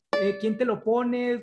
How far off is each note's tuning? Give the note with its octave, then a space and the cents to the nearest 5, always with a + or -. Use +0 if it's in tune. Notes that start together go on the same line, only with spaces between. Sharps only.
D5 -20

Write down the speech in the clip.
Eh, ¿Quién te lo pone?